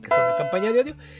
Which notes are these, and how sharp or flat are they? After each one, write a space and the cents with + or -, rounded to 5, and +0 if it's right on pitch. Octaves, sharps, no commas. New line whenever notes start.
B4 +30 E5 +30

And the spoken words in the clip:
que hacer una campaña de odio.